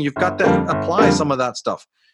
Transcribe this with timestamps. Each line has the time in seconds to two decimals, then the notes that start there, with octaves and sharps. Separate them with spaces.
0.16 G1
0.44 F2 D3 G3 A#3
0.70 G1
0.98 F2 D3 G3 A#3